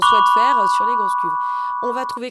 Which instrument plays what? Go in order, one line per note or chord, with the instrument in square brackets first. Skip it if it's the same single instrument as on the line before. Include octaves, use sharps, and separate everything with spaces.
[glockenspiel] B5 C#6 D6 F#6